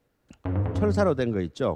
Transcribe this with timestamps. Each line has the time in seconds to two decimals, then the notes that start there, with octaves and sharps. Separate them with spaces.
0.45 F#2
0.55 G#2
0.65 F2
0.75 F#2